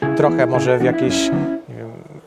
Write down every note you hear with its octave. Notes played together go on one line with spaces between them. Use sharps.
C#3 E4 G#4
E3 B3
C#3 E4 G#4
F#4 A4
E3 B3 D4 F#4
E4
D4
F#2 C#4 E4
D3 F#3 B3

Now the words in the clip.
Trochę może w jakieś nie wiem,